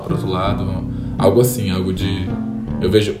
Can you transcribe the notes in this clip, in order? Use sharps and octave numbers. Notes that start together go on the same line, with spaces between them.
A#2 D3 F3
A1 F#2 B2
D3 A#3 B3
F1 F2
A2 C3 A#3
D#1 D2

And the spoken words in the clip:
para outro lado, algo assim, algo de eu vejo